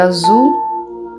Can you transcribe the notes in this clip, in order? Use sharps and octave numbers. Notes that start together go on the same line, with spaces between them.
A5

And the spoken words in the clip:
azul,